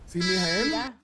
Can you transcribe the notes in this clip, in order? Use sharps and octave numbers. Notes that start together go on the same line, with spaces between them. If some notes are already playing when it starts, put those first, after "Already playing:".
E4